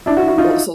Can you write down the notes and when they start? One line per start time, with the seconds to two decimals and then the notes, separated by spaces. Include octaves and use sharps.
0.06 D4 E4
0.17 E4 F#4
0.27 E4 F#4
0.38 D#4 F4